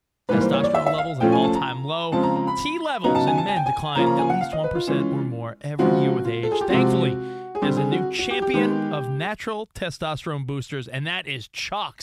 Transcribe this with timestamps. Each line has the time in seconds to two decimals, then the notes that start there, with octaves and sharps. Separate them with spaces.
0.29 G#2 E3 G3 A#3 B4
0.41 C5
0.52 C#5
0.64 D5
0.74 E5
0.86 E5
0.98 F5
1.20 A2 F3 A3 C#4 F4 G5
1.32 G#5
1.44 A5
1.55 A#5
2.12 C#3 F3 G#3 C4 A5
2.23 A#5
2.36 A#5
2.47 B5
3.04 C#3 F#3 B3 D#4 A#5
3.15 A5
3.27 G#5
3.38 A5
3.48 G#5
3.56 G5
3.66 G#5
3.95 C#3 F3 A#3 C#4 F4 A#5
4.06 A#5
4.18 G#5
4.30 F#5
4.41 F5
4.53 D#5
4.64 B4
4.75 F4
4.87 E3 G#3 C#4 F4
5.79 C#3 F3 G#3 C4 F#4
6.25 F4
6.43 A4
6.52 G#4
6.61 G4
6.70 C3 F3 G#3 C4 F#4
7.55 G#4
7.62 D3 G3 C4 G4
7.77 G#4
7.92 F#4
8.19 F#4
8.30 G4
8.42 G4
8.54 D#3 G#3 B3 G4